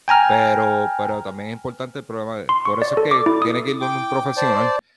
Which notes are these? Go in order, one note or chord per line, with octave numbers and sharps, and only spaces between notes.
G5 G#5 A#5 F6
C6
C#6
D5
A4
D6
E4
D#6
G5 D6
C5 D5 A5